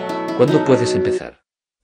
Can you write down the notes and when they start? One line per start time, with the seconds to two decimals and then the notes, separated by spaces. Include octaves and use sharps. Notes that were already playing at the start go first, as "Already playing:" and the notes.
Already playing: B2 F#3 A3 B3
0.09 E4
0.28 E4
0.48 B2 F#3 A3 D#4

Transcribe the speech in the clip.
¿Cuándo puedes empezar?